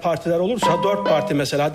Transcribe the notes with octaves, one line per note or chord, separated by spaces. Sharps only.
G3 C5 A#5 B5
B4 D#5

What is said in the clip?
partiler olursa dört parti mesela